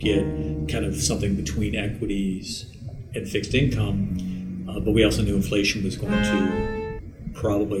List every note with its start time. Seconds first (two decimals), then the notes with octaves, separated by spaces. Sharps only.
0.03 D2 D#3
3.51 G#1
4.10 F#2
4.79 B1
5.28 F1
6.06 G#3 C5
6.48 A4